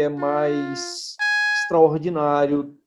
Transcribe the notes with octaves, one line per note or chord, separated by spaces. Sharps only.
F4
G#5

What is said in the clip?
é mais extraordinário